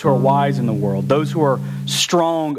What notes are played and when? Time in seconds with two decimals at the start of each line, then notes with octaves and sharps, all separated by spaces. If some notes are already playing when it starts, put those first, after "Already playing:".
0.04 C#3 G3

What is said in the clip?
who are wise in the world, those who are strong